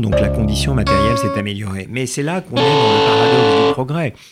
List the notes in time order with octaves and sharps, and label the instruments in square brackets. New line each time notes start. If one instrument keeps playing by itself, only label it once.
[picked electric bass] C#2 [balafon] C5 D5
[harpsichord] C#4
[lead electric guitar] C#4 A4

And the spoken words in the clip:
Donc, la condition matérielle s'est améliorée. Mais c'est là qu'on est dans le paradoxe du progrès.